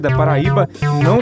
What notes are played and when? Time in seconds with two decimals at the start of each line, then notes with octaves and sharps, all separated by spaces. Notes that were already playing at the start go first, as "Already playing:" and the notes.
0.09 C3
0.26 C#3
0.45 C#3
0.82 D3
1.01 C3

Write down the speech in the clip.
da Paraíba, não